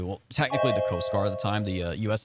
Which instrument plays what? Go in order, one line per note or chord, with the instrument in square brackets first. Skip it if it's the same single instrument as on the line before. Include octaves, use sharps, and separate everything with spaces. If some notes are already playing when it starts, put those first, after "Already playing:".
[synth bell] C5 D#5 E5 G#5 C#6